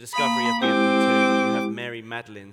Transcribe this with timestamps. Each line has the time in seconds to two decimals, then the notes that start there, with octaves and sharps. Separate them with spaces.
0.14 A#3 F5 B5 D#6
0.62 G#3 C4 E4 G4 D6